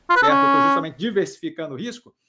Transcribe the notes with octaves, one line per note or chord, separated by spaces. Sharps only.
F4
B4
A4
C#4